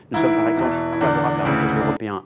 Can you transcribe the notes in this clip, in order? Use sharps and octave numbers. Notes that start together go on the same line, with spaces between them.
G#2 E3 E4
E2 B2
E4
E2 D3 D4
D2 C#3 E3
D4